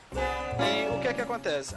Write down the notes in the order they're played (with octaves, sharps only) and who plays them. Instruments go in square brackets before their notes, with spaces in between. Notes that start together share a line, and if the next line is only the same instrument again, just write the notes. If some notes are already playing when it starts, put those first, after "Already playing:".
[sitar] D3 B3 [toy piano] G#4 C5 G#5
[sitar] F#3 D5 E5 [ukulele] C#4 [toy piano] E4 F#4 F5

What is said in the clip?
E o que é que acontece?